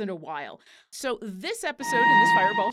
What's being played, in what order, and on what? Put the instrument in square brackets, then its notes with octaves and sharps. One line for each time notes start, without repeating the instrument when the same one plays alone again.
[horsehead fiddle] A#5